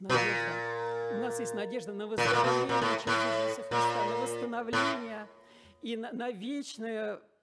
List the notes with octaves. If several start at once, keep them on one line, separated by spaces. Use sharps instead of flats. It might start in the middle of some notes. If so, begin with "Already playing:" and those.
B2
A#2
A#2
A2
A#2
B2
A#2
A2
A2
A#2
A2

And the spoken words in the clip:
надежда– у нас есть надежда на выздоровление через Иисуса Христа, на восстановление и на, на вечную